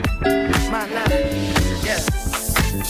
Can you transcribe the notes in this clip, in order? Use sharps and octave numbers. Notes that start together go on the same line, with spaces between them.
C#4 G4 E5 F#5 G#6
D4 D#4 C#5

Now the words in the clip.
my life, yeah.